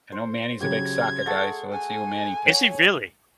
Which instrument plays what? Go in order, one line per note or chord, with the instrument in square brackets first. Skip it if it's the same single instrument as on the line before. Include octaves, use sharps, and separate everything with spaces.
[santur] C5
[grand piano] C#3 F#3 G4 [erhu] G#6
[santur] A3 G#4 F#5 [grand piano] A6
[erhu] G#5
[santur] C#5 F#5